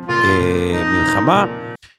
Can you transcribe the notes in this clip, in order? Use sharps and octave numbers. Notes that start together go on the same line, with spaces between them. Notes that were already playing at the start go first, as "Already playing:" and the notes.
Already playing: F3 C4
A#2 F4
A#2
F3 D#4
C4
A#2